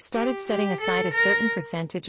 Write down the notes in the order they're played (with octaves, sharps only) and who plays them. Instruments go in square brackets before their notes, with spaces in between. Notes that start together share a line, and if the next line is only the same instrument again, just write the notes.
[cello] G4
G4
A4
A#4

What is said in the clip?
started setting aside a certain percentage